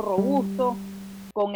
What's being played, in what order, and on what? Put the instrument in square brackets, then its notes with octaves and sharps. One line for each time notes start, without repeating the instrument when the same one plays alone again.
[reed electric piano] G3